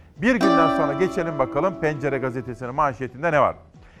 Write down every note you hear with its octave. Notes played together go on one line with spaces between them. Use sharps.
C#4 E4 D5 G5